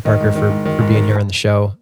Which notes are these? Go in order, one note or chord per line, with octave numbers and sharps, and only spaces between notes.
D#3 D#5
G#2
D#3
G#2
D#3
G#2
D#3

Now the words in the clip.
Parker, for for being here on the show.